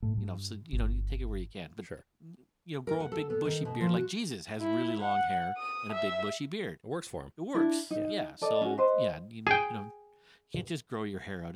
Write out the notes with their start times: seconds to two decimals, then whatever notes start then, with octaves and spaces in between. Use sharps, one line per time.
0.03 A2
0.17 G2
0.73 G1
2.87 A#4
3.00 F#5
3.12 A4
3.30 B3
3.45 D#3
3.65 B2
3.81 F3
3.94 F#4
4.61 E4
5.02 F#5
5.58 D#6
5.93 E5
7.54 D4 E4
7.91 D#4
8.41 A4 D5 D#5
8.61 C#4 F#4
8.78 B4 C5 D#5
9.47 G#4 G5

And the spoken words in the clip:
you know, so you know, you take it where you can. But Sure. you know, grow a big bushy beard like Jesus has really long hair and a big bushy beard. It works for him. It works. Yeah. Yeah. So yeah, you you know, you can't just grow your hair out.